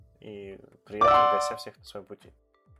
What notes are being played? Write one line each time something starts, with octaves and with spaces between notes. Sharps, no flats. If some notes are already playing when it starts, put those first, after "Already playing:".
D5 F#5 C6 D6 E6